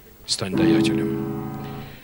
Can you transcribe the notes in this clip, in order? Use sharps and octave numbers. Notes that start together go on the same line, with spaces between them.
E2 A2 C#3 G#3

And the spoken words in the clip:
Стань даятелем.